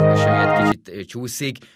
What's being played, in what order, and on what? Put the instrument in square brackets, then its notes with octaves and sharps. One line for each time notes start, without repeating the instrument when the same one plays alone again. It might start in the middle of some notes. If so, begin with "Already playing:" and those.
Already playing: [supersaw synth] G#2 D#3 D#5
F5